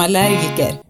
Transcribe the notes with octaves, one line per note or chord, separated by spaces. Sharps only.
C#3 G#3 A3 C4 F4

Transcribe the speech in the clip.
allergiker.